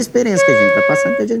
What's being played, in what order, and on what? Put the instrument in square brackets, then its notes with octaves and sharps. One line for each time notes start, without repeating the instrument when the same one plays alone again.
[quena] C#5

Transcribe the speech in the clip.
experiência que a gente vai passando que a gente